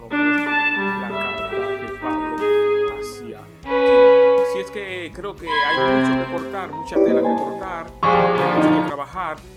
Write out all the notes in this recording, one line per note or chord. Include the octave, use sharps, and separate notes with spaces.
D4
A5
G3
E5
G4
D#4
G#4
C#4 B4
B5 C6 G#6
C3 C4
A#5
E4 G4 B4 C#5 D5
A#3 C5 D#5
C5 G#5 A5
F3 G3 G#3 G#4 C#6
A#2 D3 F3
D#4